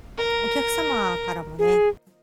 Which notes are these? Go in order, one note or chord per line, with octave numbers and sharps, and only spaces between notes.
A#4
G#4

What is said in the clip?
お客様からもね、